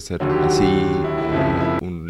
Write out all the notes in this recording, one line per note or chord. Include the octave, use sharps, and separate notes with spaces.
D#2 D3 F#3
G4
F#4
E4
E4
F#1 F2 C#3 E4
E4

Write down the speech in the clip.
ser así, eh, un,